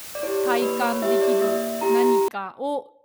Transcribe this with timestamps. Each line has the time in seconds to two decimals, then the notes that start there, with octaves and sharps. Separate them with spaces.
0.15 D5
0.23 E4 G4 C#5
0.62 A#3 B4
0.82 C#5
1.02 E4 G4 E5
1.22 D5
1.41 A#3 E5
1.81 E4 G4 A#5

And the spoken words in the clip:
体感できる何かを